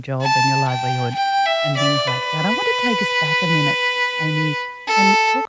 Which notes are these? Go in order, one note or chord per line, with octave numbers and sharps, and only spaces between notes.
A5
G5
G5
E5
D5
B4
A4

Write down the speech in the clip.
job and your livelihood and things like that. I want to take us back a minute, Amy, and talk